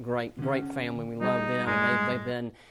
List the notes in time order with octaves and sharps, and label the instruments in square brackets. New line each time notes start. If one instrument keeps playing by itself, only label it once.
[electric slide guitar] D3 C#4
[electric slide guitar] G3 G4 G#4 [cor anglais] D#4
[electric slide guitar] G2 G#5 [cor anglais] G#3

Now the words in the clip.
great, great family. We love them, and they, they've been.